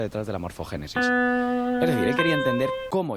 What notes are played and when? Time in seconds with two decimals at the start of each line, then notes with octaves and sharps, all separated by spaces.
0.96 B3
2.19 C5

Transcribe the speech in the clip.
detrás de la morfogénesis. Es decir, él quería entender cómo